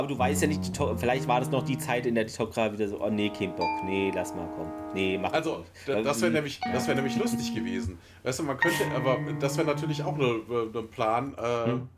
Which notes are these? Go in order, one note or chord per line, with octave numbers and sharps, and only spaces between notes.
F#2
F2
D#3
G#3 A#3 D#4
A5
A#3 F#5
D3 D#3 A#5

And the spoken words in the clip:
Aber du weißt ja nicht, vielleicht war das noch die Zeit, in der die Tok'ra wieder so, oh nee, kein Bock, nee, lass mal kommen. Nee, mach Also, da, das wäre nämlich, ja. wär nämlich lustig gewesen. Weißt du, man könnte, aber das wäre natürlich auch ein ne, Plan, äh, hm.